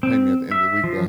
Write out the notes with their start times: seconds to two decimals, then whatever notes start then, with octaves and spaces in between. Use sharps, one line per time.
0.03 C4
0.51 E5
0.84 F3